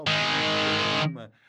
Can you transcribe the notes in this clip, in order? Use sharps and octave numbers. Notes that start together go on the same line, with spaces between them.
D#3 G#3